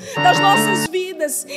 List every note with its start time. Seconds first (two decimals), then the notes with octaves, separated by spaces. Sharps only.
0.17 D3 A#5
0.35 D3
0.55 A3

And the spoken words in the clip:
das nossas vidas.